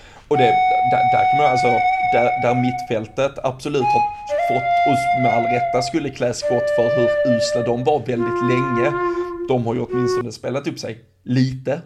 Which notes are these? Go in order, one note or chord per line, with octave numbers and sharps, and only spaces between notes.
F#5
G#5
D5
F5
D5
F4
F#4